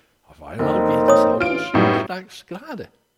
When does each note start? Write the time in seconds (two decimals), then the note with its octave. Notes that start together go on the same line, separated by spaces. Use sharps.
0.59 F1 A#3 C4 D#4
1.08 C#5 D#6
1.40 A1 D2 E3 F4 D7
1.74 F#2 A2 G3 B3 D#4